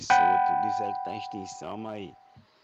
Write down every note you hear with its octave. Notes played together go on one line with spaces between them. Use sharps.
F#5 G5 B5